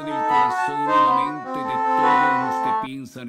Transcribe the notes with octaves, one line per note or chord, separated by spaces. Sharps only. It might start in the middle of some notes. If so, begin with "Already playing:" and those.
Already playing: D#4
A4
B3 B5
F#4
A5
A4
D#4 C5
B3
F#4
C4
A4
C4
F#4 B4
C4
A4
A3